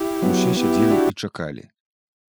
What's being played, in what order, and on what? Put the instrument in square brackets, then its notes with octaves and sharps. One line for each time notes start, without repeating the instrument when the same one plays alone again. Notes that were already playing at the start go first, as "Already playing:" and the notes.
Already playing: [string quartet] E4 G4
[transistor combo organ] F#3 B3
[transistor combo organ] B3 [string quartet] E4 G4
[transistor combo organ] D4 F#4